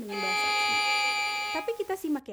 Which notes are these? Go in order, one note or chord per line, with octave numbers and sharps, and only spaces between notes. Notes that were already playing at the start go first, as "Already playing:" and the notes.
G#4 D7